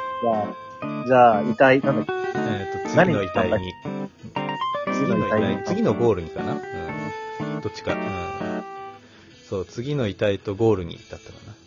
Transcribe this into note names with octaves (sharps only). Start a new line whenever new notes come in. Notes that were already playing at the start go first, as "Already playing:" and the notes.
Already playing: C5
F#3 A3 C4 D#4
D3 A3 D4 D#5
D3 A3 D4
D3 A3 D#4
F#4
G4
D3 A3 D#4 F#4
G4
F#3 A#3 D#4 A4
D#5
F#3 A#3 D#4 A#5
D3 G3 C4
D3 G3 C4 A#5
A#5
C6
D5
G3 C4 D#4 D5
C5
G3 C4 D#4 G4
F#3 A3 D4
F#3 A3 D4 F#4
G4
D#3 A3 D4 A4
D#3 A3 D4
F#3 A3 D#4 G4
F#3 A3 D#4